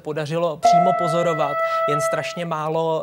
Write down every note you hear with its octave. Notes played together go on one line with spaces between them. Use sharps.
E5 F5